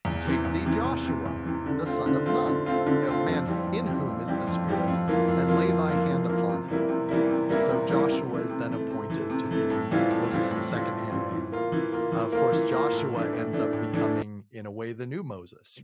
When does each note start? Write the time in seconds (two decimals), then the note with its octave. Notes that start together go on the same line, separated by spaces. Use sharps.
0.05 E2
0.25 C3 E3
0.45 E2
0.65 C3 E3
0.85 E2
1.05 C3 E3
1.26 E2
1.46 C3 E3
1.66 D3
1.86 A3 C4 F4
2.06 D3
2.26 A3 C4 F4
2.46 D3
2.66 A3 C4 F4
2.86 D3
3.07 A3 C4 F4
3.27 F2
3.47 E3 G3 C4 G4
3.67 F2
3.87 E3 G3 C4 G4
4.07 F2
4.28 E3 G3 C4 G4
4.47 F2
4.68 E3 G3 C4 G4
4.88 F2
5.08 E3 A#3 F4
5.28 F2
5.48 E3 A#3 F4
5.68 F2
5.88 E3 A#3 F4
6.09 F2
6.29 E3 A#3 F4
6.49 C3
6.68 E3 G3 A#3 E4
6.89 C3
7.09 E3 G3 A#3 E4
7.29 C3
7.49 E3 G3 A#3 E4
7.69 C3
7.89 E3 G3 A#3 E4
8.09 C3
8.29 E3 A3
8.50 C3
8.70 E3 A3
8.91 C3
9.10 E3 A3
9.30 C3
9.51 E3 A3
9.70 A2
9.91 E3 G3 C4 F4
10.11 A2
10.31 E3 G3 C4 F4
10.51 A2
10.71 E3 G3 C4 F4
10.91 A2
11.11 E3 G3 C4 F4
11.32 E3
11.52 A#3 F4
11.72 E3
11.93 A#3 F4
12.12 E3
12.32 A#3 F4
12.52 E3
12.72 A#3 F4
12.92 A2
13.13 E3 A3 D4
13.33 A2
13.53 E3 A3 D4
13.73 A2
13.93 E3 A3 D4